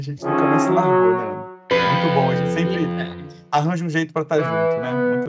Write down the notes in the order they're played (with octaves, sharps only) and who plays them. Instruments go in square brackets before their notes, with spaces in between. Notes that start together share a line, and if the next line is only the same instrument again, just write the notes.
[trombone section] D#3 F3 C#4 E4 G#4
F#3
[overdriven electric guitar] F2 [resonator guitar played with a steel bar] B4
[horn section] E3
B3